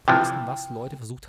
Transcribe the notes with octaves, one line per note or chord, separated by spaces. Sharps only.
C3 E3 F3 G5